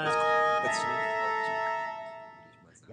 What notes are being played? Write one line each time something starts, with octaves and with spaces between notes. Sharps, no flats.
A#4 D#5 G#5
A4 E5 A#5